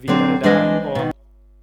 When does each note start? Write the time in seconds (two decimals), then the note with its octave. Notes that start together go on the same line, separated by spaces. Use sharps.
0.08 D3 F#3 C4 D4
0.43 E3 G#3 D4 B4 C5 D#5
0.95 B2 D#3